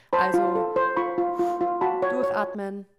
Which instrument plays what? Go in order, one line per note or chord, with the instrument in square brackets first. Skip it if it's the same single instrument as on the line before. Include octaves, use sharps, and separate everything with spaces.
[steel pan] C5 A5 B5
F4
A4
C5
F4 B5 C#6
F4
F4
F4
F#4 A5 B5
C#5
C#5